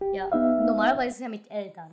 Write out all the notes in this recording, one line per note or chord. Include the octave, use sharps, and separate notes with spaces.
G4
B3 D#4 E5 F5